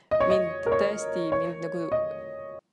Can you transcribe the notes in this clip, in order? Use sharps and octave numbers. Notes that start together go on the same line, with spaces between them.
D#5
C#5
D#5
A#4
C#5
C#5
D#5